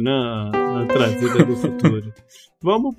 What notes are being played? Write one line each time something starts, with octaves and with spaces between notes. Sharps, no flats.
B3 G4
C5